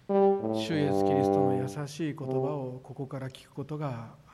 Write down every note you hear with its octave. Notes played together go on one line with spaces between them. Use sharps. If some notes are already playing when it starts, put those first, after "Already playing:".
G3
A2
G2
C3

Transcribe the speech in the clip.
主イエスキリストの優しい言葉をここから聞くことが